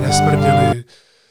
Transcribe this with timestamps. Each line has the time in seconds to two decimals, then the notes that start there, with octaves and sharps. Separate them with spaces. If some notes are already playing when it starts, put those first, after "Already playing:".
Already playing: G2 D3 G3
0.09 F#5
0.38 F5